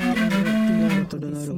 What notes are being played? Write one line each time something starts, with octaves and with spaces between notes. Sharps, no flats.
B3
A3
G3
A3
G3